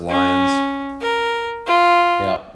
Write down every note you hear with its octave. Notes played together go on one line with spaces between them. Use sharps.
C#4
A#4
F4